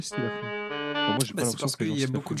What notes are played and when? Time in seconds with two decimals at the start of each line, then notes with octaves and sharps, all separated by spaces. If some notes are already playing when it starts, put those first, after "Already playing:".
0.12 G#3
0.42 G#3
0.70 D3
0.94 D4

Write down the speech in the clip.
citer la fouine. Enfin, moi, j'ai Bah, pas c'est l'impression parce que les qu'il y a beaucoup de